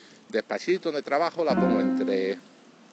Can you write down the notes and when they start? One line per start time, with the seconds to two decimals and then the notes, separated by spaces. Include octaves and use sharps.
1.50 F#3
1.57 F4
1.64 C4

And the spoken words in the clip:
despachito donde trabajo, la pongo entre